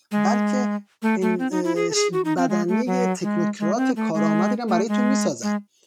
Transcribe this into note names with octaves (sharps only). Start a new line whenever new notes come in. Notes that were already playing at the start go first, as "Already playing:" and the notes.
G#3
A3
A3
C4
D#4
E4
G#4
A4
G#4
F#4
D#4
C4
G#3
A3
F#3
G#3
G#3
C4
A3
G#3
A3
G#3
G#3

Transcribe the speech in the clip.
بلکه این بدنه تکنوکرات کارآمدی رو برای تو می‌سازن.